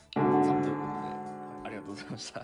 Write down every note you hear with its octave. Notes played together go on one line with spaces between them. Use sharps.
G#2 D3 F#4